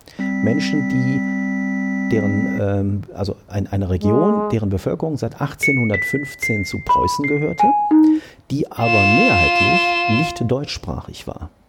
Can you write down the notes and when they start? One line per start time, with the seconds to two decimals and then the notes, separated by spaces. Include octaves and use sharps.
0.19 G3 C4 B6
3.99 G#3
5.63 C#7
5.94 B6
6.42 C7
6.89 B5
7.24 C7
7.59 G#5
7.91 D#4
8.81 F4 E7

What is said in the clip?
Menschen, die deren, ähm, also ein, eine Region, deren Bevölkerung seit 1815 zu Preußen gehörte, die aber mehrheitlich nicht deutschsprachig war,